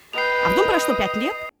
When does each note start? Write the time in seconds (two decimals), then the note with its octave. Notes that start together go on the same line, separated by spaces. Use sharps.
0.13 B4 D#5 G5 C7 F7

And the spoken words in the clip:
А потом прошло пять лет,